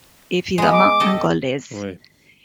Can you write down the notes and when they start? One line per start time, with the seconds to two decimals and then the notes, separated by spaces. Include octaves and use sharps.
0.58 G#3 B3
0.72 D6
1.00 G4 A4 D#5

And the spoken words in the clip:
évidemment angolaises.